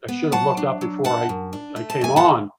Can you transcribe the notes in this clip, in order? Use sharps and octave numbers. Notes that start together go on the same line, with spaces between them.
B3
F#3 F#5 A5
D4
F#3
F#2 F#5 A5
F#2
D4
A3
A5
F#2 G#5
F#5 A5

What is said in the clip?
I should have looked up before I I came on.